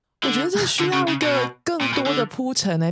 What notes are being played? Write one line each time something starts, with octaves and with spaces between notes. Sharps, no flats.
D3
D3
C#3
C#3
B2
A#2
B2
D3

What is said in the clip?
我觉得这需要一个更多的铺陈呢。